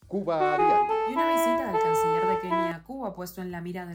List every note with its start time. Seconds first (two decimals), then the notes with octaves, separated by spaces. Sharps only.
0.40 F#4
0.59 G#4
0.90 A4
1.17 E4
1.74 A4
2.51 E4